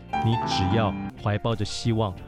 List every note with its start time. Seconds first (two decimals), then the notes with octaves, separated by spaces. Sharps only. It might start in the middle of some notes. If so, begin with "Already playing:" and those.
0.13 D2 G5
0.32 A5
0.42 C3 E3
0.51 G5
0.71 G2